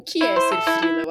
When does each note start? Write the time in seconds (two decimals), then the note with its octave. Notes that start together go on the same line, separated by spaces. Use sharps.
0.21 E4
0.36 C5
0.51 A4
0.67 E4
0.82 E4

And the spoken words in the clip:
que é ser frila? Eu